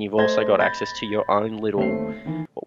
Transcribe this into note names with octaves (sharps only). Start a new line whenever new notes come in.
A3 C5 D#5 G#6 A#6 G7
B5 G6 A6 A#6
D#2 A3 C4 C#5 C7
D#3 E3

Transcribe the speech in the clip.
you've also got access to your own little what